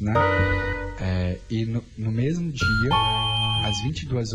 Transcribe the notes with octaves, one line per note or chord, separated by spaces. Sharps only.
F#2 D4 A#4 B4 D5 D#6 F#6 A#6
F6
A2 G#5 A5 C#6 G7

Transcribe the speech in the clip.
né? É, e no, no mesmo dia, às 22